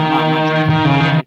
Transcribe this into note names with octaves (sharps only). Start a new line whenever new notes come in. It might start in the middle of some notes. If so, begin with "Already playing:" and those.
Already playing: D#3
D#3
C#3
D#3